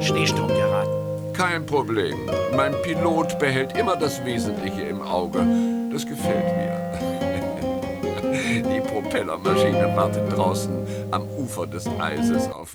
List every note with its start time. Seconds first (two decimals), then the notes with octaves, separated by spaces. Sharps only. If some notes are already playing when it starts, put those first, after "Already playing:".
Already playing: G#2 D#3
0.08 G4
0.29 A#4
0.49 C5
2.11 A#4
2.28 D#5
2.32 C#5
2.53 D#5
2.72 C#5
2.93 G2 F3
3.75 F4
4.01 C#4
4.29 A#3
4.44 G#3
4.57 G3
5.33 C4
5.37 A#3
6.19 G2
6.24 F3
7.00 C4
7.21 C#4
7.41 D#4
7.62 C4
7.82 C#4
8.03 G#4
8.23 C4
8.43 A#3
8.64 C4
8.84 C#4
9.04 D#4
9.45 G#2 F3 G4
9.73 F4
10.00 G#3
10.26 G3
11.86 A#3
11.90 G#3
12.17 A#3
12.34 C4